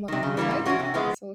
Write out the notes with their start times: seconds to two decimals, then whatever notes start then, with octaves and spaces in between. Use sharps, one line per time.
0.08 C3 D#3
0.23 C#3
0.37 E3 G3 A#3
0.51 G#2
0.66 E3 G#3 C#4 F#4
0.80 C3
0.94 F3 G#3 B3 E4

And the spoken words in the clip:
маған ұнамайды. Сол